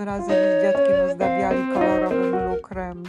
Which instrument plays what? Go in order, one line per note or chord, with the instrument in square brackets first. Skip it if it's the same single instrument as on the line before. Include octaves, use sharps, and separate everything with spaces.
[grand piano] F4
[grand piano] D#4 [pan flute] C#5
[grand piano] C#4
[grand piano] C4 [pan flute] F5
[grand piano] C4 [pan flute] C5
[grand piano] F4
[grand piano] D#4 [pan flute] C5
[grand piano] C4 [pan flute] A#4
[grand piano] F#4
[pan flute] A#4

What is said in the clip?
razem z dziadkiem ozdabiali kolorowym lukrem,